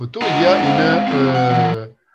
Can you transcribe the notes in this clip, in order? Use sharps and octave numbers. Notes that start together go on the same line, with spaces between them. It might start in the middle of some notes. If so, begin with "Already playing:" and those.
G#3 D4 F4 D#5 F#5 A#5
G#3 C4 C5 F5
F3 C4
F#5
E3 F#3